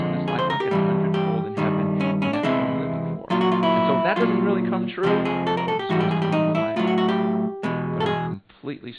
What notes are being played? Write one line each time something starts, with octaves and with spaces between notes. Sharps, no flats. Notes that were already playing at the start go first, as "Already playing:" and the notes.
Already playing: F2 D3 F3 G#3
G#4
C5
A#4
G4
G2 E3 G3
G4
G2 D#3 G3
C#4
C#4
D4
E2 C3 E3 G#3 E4
A#2 F#3 F4
F#4
F4
E4
A#2 F#3 F4
F2 C3 F3 G#3 G4
G#4
A4
A#4
A4
G4
G#2 E3 G3 F#4
G4
G#4
G4
D#4
E4
A2 F#3 F4
F#4
F#4
G4
E2 B2 G#3
A4
G#4